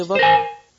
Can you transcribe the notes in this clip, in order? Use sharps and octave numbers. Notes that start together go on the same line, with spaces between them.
A#4 C5 G#5